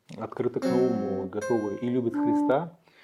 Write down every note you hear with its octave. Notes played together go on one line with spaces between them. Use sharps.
F#3 C4
C5
D4